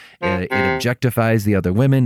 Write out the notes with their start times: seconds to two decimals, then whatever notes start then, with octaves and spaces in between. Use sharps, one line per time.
0.22 F3
0.51 C3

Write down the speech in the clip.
Uh, it objectifies the other women.